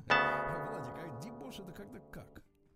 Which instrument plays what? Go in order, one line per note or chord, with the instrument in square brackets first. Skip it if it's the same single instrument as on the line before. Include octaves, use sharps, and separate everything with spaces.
[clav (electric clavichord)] D2 C#3 B3 A5